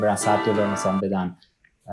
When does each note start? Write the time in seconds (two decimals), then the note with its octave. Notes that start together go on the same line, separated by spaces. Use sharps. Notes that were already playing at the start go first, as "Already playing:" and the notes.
Already playing: D5
0.21 B2 A3 E4 G4
0.55 B2 G3 B3 D4 E5
0.65 C#5
0.71 D5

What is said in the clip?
برن 100 دلار مثلا بدن